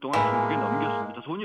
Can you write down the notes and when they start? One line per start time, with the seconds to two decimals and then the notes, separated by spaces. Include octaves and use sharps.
0.13 A2 E3 G#3 A#3